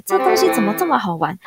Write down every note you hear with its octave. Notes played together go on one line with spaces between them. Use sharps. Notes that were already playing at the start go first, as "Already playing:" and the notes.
G3
C4
A3
C4
E3